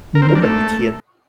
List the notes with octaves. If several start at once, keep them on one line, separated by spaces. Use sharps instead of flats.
A#4
C4
A#4
D4
A3